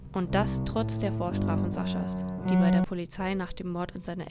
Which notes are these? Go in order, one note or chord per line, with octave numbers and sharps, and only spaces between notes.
C2
A2
G1
F#2
F#3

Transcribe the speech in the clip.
Und das trotz der Vorstrafen Saschas, die bei der Polizei nach dem Mord an seiner